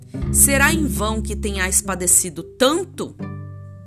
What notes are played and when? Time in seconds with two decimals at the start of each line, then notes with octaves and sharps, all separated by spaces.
0.22 C#2 F4